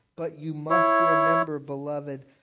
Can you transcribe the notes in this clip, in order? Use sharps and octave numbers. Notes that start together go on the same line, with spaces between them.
E4 C#5